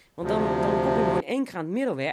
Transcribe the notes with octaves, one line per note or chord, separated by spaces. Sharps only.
D2 C3 F3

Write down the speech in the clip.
Want dan, dan koppel je hem gewoon één keer aan het middleware.